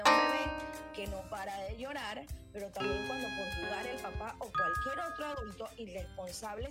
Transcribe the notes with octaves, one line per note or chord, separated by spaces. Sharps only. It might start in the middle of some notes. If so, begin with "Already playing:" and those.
C4 D4 D#4
C3 G4 G#4 G#5
G#3 F#4 G#6
D#6 G#6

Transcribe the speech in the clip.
a un bebé que no para de llorar, pero también cuando por jugar el papá o cualquier otro adulto irresponsable